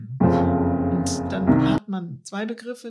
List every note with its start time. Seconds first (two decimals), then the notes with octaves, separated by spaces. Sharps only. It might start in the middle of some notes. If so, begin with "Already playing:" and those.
0.20 F#1 F2 C#3 F3 C4
1.47 C2 C3 D#3